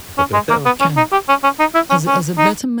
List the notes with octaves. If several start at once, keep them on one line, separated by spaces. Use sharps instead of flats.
C#4
G#3
A#3
B3
C#4
D#4
G4
C#4
C#4
D#4
E4
C#4
C#4
D#4